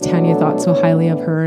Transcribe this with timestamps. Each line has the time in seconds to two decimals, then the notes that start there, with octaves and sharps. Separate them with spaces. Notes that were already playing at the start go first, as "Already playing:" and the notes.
Already playing: B2 F#3 A3 D4
0.29 A4
0.64 A2 E3 B3 D4 C#5
0.99 B4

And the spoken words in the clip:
Tanya thought so highly of her,